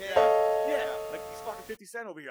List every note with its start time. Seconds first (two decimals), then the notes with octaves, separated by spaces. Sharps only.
0.16 A4 C#5 D#5 F5